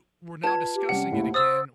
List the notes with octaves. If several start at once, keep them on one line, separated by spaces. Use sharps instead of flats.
F4 B4 A5 G#6
G4
C3 G3 C#4 F#5
A#1 D#2 A2 E4
C5 D#6 E6 A6